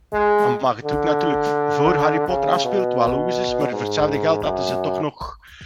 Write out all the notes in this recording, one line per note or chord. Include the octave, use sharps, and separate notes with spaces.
G#3
D3
C#3
B2
G#2
F#2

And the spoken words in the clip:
Dan mag het ook natuurlijk voor Harry Potter afspeelt, wat logisch is, maar voor hetzelfde geld hadden ze toch nog